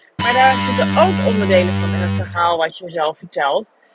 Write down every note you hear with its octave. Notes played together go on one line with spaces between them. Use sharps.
G2 B5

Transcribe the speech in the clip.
Maar daar zitten ook onderdelen van in het verhaal wat je zelf vertelt.